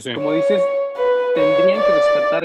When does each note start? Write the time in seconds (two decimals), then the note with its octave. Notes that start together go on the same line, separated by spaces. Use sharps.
0.19 C#5
0.97 B4
1.37 C#5
1.76 D5